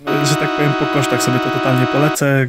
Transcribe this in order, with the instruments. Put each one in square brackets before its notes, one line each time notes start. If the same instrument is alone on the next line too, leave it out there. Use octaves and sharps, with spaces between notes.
[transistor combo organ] D#4 E4 F#4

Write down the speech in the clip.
Że tak powiem, po kosztach sobie to totalnie polecę.